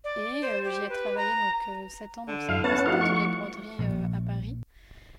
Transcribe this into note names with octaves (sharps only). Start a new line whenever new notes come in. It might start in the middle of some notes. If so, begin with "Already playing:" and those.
D5
C5
G4
B4
A#5
D3
F#2 E4 F5
B3 C#4 B4 C#5 F#5 A5
F3 A3 D#4 E4 F#4 F5
C#6
A#1